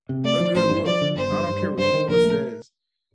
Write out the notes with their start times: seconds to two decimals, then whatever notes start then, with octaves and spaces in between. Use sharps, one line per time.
0.09 C3
0.24 A3 D5
0.39 F3
0.55 A1 C5
0.70 G2
0.86 F3 D5
1.01 D3
1.16 G1 C5
1.32 G2
1.48 G2
1.63 G3
1.78 G2 C5
1.94 D#3
2.08 A#1 A#4
2.24 A3